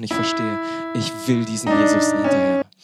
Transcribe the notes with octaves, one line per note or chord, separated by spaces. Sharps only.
E4
D#4
D4
C#4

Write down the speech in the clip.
nicht verstehe, ich will diesem Jesus hinterher.